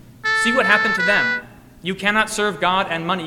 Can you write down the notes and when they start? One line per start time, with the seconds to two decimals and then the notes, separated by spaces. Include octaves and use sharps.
0.25 A4
0.61 A4
0.98 B4